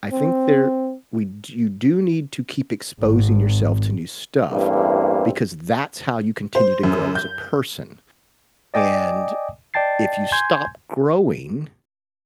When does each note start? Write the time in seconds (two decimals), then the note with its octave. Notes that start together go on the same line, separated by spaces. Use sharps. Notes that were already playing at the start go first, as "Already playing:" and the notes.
0.12 C4
3.00 G#1
4.51 A1 E2 G2 A#3 C4 E4
6.55 C5
6.83 F#2
7.15 G6
8.74 D5 D#5 G5 G#5 D6 D#6
9.74 D5 D#5 G5 A5 A6 C7
10.32 G#5 C6 G6 G#6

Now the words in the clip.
I think there we you do need to keep exposing yourself to new stuff because that's how you continue to grow as a person. And if you stop growing,